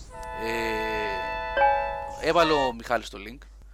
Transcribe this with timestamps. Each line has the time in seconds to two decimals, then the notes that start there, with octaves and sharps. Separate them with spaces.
0.11 B4 E5 A5
1.57 C#5 G#5
2.38 D5 A#5